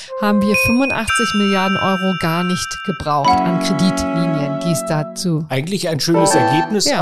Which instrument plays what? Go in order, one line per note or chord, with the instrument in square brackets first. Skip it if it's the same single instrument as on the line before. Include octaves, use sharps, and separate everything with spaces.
[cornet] C5
[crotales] D#7
E6 G6 D7 F7
[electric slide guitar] F#3 A#3 E4 [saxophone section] C#4 [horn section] E5 [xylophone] F#5 B5
[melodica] G3 [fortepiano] A4 G5
[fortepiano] E3 B3 C#5 [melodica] G5 A5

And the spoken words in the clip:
haben wir 85 Milliarden Euro gar nicht gebraucht an Kreditlinien, die es dazu. Eigentlich ein schönes Ergebnis, ja.